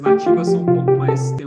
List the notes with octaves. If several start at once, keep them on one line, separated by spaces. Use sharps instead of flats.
A3 G4
F4
F3
G4
C3 F4
G4
C3
A4